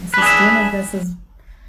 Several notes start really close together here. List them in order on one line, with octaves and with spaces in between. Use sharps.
B4 D4 G#4 E5